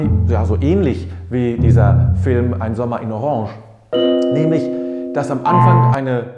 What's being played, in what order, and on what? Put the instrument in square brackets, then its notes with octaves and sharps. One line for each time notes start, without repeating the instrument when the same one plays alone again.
[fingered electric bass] F2 A2 A3
F2 B2 D#3 B3
F#2
[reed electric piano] C4 F4 D#5 [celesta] B4 F#7
[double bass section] B2 A3 [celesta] A5 C6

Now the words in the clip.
ja, so ähnlich wie dieser Film Ein Sommer in Orange. Nämlich, dass am Anfang eine